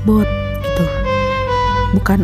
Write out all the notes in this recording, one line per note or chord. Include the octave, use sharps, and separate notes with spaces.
D5
C#5
C5
B4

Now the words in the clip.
bot gitu. Bukan